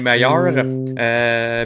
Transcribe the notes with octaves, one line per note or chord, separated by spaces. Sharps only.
C3